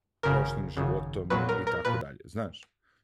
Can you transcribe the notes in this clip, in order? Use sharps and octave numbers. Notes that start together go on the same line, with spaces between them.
G#1 F#2 C#3 A#4
G#1 F#2 C#3
B1 A#2 F#3 B4
A#4
A#4
A#2 B4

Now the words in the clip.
prošlim životom i, i tako dalje, znaš.